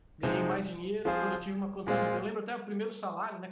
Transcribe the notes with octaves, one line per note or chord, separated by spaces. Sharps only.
C3 F3 G#3 C4 D#4
F3 C4 F4 G#4 C5
A#2 G#3 C4 F4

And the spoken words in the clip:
ganhei mais dinheiro quando eu tive uma condição de vida. Eu lembro até o primeiro salário, né?